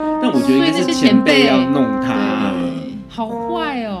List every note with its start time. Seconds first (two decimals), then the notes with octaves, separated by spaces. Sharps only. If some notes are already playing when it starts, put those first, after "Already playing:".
Already playing: D#4
0.33 C#4
0.76 C4
3.29 A#3